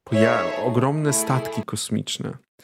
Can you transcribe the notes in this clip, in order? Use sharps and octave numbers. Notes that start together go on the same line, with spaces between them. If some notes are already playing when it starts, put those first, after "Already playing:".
A3 D#4 G#4 C#5 E5
A3 E4 G#4